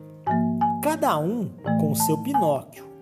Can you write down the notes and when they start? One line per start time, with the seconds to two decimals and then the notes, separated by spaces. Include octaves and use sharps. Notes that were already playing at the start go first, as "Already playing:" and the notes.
0.27 G#2 F3 A#3 G#5
0.61 G#5
1.65 A2 E3 A3
2.00 A5
2.34 G#5